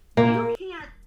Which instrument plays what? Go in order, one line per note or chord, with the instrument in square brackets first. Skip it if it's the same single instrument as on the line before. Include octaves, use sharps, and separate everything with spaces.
[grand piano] A#2 [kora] A#3